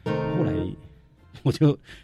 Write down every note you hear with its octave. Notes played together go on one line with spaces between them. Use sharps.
C3 D#3 A3 D#4 A#4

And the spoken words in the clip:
后来我就，